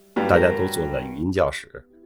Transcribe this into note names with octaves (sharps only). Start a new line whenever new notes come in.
G2 F#3 G3
A#4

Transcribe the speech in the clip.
大家都坐在语音教室，